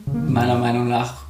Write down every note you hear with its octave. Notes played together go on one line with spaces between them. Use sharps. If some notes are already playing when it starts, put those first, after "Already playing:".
C#3
A#3
D#3
G2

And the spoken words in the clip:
Meiner Meinung nach,